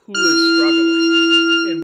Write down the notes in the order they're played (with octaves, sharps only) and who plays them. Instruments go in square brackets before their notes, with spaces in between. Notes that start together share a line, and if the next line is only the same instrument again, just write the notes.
[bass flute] E4 [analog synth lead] F6